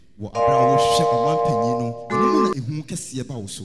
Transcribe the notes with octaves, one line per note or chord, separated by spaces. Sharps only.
A#4 D5 D#5 F5 G#5 C6
G#3 F#4 A4 C6 D6